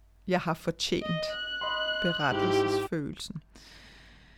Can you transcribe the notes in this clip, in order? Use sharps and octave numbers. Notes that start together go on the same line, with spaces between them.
D#5
F#6
D#5 B5 C6
G#2 E4 G4